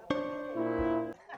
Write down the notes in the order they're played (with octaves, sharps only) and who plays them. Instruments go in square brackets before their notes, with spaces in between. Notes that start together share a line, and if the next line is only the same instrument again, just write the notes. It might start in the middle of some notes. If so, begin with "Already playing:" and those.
[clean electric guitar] D4 C5 C#5
[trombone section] A#2 E4